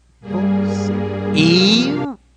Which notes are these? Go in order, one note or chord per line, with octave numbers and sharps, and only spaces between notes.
G2 G3 A#3 G#4
C3 F3 A#3 F5